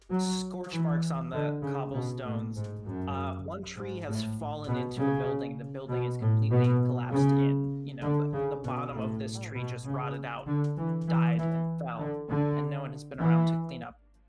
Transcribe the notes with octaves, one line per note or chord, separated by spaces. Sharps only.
F#3
E3
D3
C#3
B2
A2
G#2
F#2
G#2
A2
B2
C#3
B2
A2
B2
C#3
D3
C#3
B2
A2
B2
C#3
D3
E3
E3
E3
D3
D3
E3